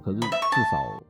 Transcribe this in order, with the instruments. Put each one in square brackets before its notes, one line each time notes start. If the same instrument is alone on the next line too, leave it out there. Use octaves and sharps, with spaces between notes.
[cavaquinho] B5
E5
C#6
A5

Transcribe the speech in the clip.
可是嗯至少、